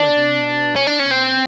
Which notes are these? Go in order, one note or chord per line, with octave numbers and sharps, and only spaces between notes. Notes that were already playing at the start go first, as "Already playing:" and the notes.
Already playing: D4
C#4
D4
C#4
C4